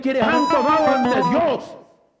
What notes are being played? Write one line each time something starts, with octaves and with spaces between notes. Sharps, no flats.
A3
B3 B5
E4
A5
D#4
G5
C4
B3 B5
C4
B5
B3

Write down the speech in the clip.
quienes han tomado ante Dios